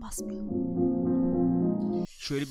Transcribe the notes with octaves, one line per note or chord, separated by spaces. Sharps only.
G#3 D#4 F#4 C#5
A#2 F3 C4
A#2 F3 C4
A#2 F3 C4
A#2 F3 C4
F3 G#3 D#4
F3